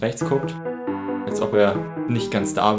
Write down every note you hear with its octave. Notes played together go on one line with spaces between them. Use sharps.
E3
E3
B3
G2
B3
G#3
G#3
E3
D#3
G3
D#3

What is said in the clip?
rechts guckt, als ob er nicht ganz da